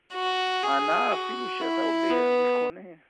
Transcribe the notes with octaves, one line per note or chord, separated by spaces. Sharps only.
F#4
G#4
F#4
E4
B3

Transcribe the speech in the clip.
ההנאה אפילו שאתה הולך וקונה,